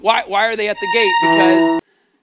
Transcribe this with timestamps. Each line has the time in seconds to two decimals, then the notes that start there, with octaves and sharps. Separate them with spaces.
0.73 A#5
1.23 E3